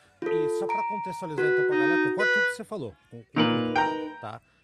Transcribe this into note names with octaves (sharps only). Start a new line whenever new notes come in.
F4 A4
A#5 D7
F#4 B4
D#4
B4
A#2 D#4 A#4 B4
G5 A#5